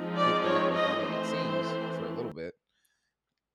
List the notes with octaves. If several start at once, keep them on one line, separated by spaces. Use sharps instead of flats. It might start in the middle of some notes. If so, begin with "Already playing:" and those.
Already playing: F3 G#3 C4 D#4
D5
C#5
D#5
E3 A3 C4 C5